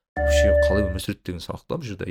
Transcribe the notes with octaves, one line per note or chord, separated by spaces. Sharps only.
D2 D5